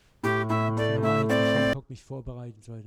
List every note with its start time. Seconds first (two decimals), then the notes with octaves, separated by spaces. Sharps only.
0.23 A2 G4
0.49 A2 E5
0.77 A3 D5
1.03 A2 E5
1.29 C4 D5
1.56 C4